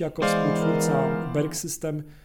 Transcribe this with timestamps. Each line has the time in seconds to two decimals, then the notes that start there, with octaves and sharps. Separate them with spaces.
0.22 E3 G#3 B3 C5 D5 F5
0.59 A#4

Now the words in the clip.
jako współtwórca Berg System,